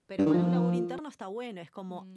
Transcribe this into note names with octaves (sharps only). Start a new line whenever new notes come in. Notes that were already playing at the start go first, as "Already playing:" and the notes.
G2
D#3
F3